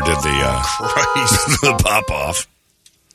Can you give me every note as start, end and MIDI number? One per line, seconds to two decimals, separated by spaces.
0.01 0.20 72
0.01 0.20 74
0.01 0.20 80
0.01 0.20 85
0.22 0.80 80
0.22 0.80 84
0.22 0.80 88
0.82 1.46 68
0.82 1.46 70
0.82 1.46 71
0.82 1.46 80
0.82 1.46 83
0.82 1.46 89
1.65 1.77 58
1.65 1.77 60
1.65 1.77 65
1.65 1.77 72
1.84 2.39 72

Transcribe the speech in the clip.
did the, uh, Christ. the pop off.